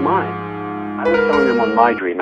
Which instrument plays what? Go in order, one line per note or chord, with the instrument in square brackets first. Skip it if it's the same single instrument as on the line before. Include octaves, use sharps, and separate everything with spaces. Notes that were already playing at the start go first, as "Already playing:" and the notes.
Already playing: [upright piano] G#2 F3 G#3
[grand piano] B4
A#4
A#4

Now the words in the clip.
mine. I was selling them on my dream.